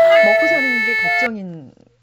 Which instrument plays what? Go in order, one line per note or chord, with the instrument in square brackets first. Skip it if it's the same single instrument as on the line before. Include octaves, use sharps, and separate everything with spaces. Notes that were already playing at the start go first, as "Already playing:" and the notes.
Already playing: [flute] E5
[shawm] G#4
A4
A4
[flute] F5